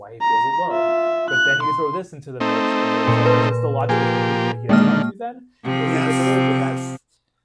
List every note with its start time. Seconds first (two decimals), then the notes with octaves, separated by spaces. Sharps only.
0.21 A#5
0.68 F4 E5
1.30 F#6
1.63 C6
2.40 A3 C4 D#4
3.07 A#2 C6 C#7
3.26 B4
3.89 F3 A#3 G4 G#4
4.69 D3 D#3 G#3 A#3 F6
5.64 C3 F3 C4